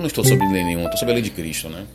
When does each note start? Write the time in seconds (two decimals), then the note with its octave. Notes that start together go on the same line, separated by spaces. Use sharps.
0.23 C3 G4 B6
0.41 A5
0.85 E5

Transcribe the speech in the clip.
não estou sob lei nenhuma, estou sob a lei de Cristo, né?